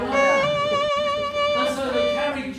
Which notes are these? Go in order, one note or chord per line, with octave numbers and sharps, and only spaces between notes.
C#5
D5
D5
D5